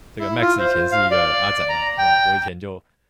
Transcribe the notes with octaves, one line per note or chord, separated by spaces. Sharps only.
E4
F4
C5
F5
D5
A#5
G5